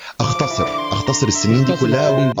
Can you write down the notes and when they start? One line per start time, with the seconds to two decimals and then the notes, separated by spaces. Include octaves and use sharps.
0.21 F3 D6
0.35 F3
0.50 E3
0.65 D3
0.78 C6
1.06 A#5
1.35 E5
1.63 C5
1.92 C3
2.06 C3